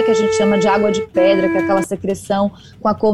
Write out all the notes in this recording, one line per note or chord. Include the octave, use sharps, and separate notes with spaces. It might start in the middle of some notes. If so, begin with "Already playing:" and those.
Already playing: A4
E4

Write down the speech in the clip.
Que a gente chama de água de pedra, que é aquela secreção com a cor